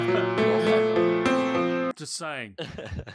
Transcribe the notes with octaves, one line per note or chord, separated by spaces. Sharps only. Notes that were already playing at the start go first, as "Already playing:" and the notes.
Already playing: A#2
F#3
A3
A3
F3
C4
F3